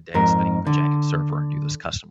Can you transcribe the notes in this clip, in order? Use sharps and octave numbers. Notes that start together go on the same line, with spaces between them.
F2 G#2 A#4
D3